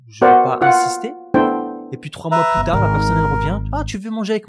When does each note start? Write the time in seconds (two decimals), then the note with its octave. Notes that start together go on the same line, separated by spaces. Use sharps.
0.22 B3 F#4 A#4 C5 D5 F#5
0.61 F4 F#5
1.34 B3 D4 E4 A4 C5 G5
2.31 B4 E5 A#5
2.57 G1
2.73 G#1 A#4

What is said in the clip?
Je vais pas insister. Et puis trois mois plus tard, la personne elle revient, ah tu veux manger avec